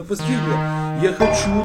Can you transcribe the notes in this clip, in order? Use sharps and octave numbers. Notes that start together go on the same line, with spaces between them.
D#3
D1 G4 D#5 A5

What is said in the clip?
постигло? Я хочу,